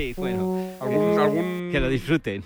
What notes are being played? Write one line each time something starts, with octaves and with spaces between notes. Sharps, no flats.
F#3
G#3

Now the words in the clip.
Sí, bueno. ¿Algún, que- algún, que lo disfruten.